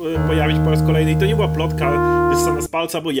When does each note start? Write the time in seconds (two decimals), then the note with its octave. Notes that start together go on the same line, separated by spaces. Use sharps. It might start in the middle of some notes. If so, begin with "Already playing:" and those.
0.15 D#2
1.80 F4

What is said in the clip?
e, pojawić po raz kolejny i to nie była plotka wyssana z palca, bo i